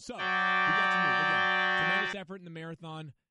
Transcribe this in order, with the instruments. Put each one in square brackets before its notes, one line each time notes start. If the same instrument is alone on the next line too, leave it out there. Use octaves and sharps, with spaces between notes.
[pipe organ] F#3 D5 G5